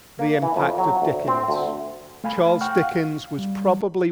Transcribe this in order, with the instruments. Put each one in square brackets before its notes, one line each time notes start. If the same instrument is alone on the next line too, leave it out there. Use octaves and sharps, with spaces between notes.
[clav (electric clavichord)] A#3
E3
F2
F#3
D2
C4
D2
[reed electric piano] A3 F5 G#5 B5
F#5 G5 C#6 F6
F5
G3